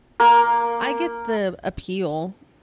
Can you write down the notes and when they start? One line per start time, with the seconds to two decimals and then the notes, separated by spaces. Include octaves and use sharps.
0.20 A#3